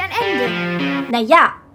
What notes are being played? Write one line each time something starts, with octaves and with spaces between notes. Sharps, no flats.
G3
F3
C#3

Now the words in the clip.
ein Ende. Naja,